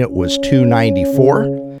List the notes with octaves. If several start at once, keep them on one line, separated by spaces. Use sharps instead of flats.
C#4
C#3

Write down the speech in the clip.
it was 294.